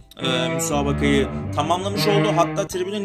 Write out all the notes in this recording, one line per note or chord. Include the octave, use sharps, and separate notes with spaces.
E3
D2
G2
D#3